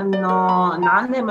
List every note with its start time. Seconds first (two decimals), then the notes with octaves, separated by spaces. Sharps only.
0.13 D5
0.29 A#4
0.49 B5
0.83 A#5